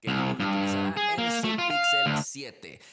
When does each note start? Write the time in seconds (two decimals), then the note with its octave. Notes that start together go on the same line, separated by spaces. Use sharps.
0.07 C2
0.40 G2
0.97 G#4
1.18 A#3
1.44 A3
1.58 F4
1.70 F5
2.06 D2